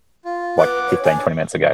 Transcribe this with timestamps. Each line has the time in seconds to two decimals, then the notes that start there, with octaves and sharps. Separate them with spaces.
0.25 F4
0.59 B4 F#5 D6
0.87 C#5
1.03 D4 G#5